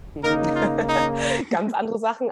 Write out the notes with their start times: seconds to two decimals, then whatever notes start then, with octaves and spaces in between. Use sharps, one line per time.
0.23 C#3 A#3 D#4 A#4
0.56 F4
0.88 D#4